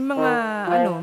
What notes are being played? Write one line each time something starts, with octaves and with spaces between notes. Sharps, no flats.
D#3
F3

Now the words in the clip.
mga, ano,